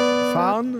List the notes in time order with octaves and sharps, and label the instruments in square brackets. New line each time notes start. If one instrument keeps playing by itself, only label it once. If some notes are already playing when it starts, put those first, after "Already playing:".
Already playing: [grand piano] B3 [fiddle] D5